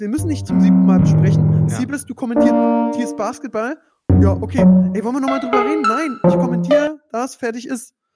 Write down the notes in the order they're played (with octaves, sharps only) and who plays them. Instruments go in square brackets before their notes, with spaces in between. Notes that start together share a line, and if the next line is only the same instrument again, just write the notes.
[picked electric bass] G2
F#3 C4
F#2 A2 D#3 G3
[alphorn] A#3 [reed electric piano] D4
[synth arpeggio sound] F#2
F#3
E5
G#4
E6
F3
D5